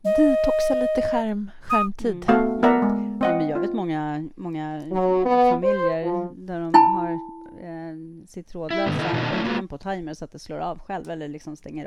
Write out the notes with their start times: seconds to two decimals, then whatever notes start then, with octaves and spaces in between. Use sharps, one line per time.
0.05 D#5
1.70 D#6
2.28 A3 B3 F#4 A4 F5
2.63 B3 A#4 D5 E5 F#5 A#5
2.82 G#3
3.21 C4 D#5 F#5
3.55 F4
4.92 F#3
5.25 B3
5.64 C5
6.03 F3
6.74 E4 G#5 A5 B5
8.71 E4
8.86 G2 D3 D#3 B3
8.98 D#3 E4 A4 D#5
9.13 B2 D#3 A#3 D4 F#4 D#5
9.32 F#3 A3 C#4 D4 E4 F#4
9.44 A#3 F4 F#4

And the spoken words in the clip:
Detoxa lite skärm, skärmtid. Mm. mm. Men jag vet många, många familjer där de har eh, sitt trådlösa antingen på timer så att det slår av själv eller liksom stänger